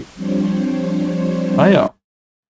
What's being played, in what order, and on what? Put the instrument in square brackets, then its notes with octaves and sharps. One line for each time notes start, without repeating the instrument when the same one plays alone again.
[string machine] F3 G3 C4 D4 C5 C#5